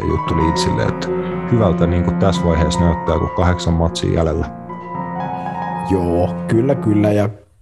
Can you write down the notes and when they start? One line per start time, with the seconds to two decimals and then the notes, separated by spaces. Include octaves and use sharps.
0.01 D#3 B5
0.09 C#6
0.18 B5
0.27 F2
0.40 A#5
0.54 F#3
0.78 F2
1.06 F#3
1.31 F2
1.57 F3
1.83 F2
2.09 F3
2.34 F2 B5
2.61 F3
2.74 A#5
2.86 F2
3.06 C#6
3.12 F3 B5
3.39 F3
3.65 A#2
3.91 F3
4.17 A#2
4.43 A#2
4.68 F3 B5
4.94 F2 A#5
5.15 F#5
5.20 F2 G#5
5.46 F2 G#5
5.54 A#5
5.62 G#5
5.73 F2
5.98 F2
6.25 F2
6.50 F2
6.77 F3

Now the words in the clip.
juttu Leedsille, että hyvältä niin kuin tässä vaiheessa näyttää, kun kahdeksan matsia jäljellä. Joo, kyllä, kyllä ja